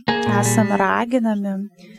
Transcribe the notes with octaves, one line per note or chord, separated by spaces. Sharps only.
A#3 G#4
A#2
G3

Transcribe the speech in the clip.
esam raginami